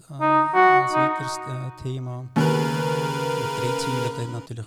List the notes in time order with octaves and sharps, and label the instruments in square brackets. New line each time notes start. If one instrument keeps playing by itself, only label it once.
[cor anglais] D#4
F#4
D#4
[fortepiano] D#2 [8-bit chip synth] C#3 A#4 B4